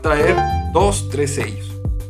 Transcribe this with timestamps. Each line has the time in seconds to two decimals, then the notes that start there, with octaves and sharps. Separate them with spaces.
0.16 A4
0.27 F4
0.38 G5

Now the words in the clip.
traer dos, tres sellos.